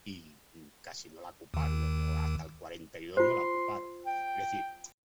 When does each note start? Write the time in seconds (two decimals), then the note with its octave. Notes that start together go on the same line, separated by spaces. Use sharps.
1.54 D#2 D#3
3.17 F4 C5 C6
4.06 G5